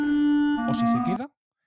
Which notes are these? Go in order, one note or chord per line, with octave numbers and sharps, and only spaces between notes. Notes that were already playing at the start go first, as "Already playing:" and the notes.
Already playing: D4
A#3
A#3
B3